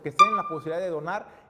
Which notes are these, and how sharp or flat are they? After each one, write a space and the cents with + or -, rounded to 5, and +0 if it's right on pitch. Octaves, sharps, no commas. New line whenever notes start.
D6 +25